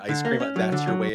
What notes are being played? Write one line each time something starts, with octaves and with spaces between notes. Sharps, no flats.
D3
A#3
C#4
F#3
D3
F#3